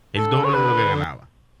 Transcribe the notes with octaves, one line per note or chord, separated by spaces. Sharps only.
D3 A4
C#5
B4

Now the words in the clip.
El doble de lo que ganaba.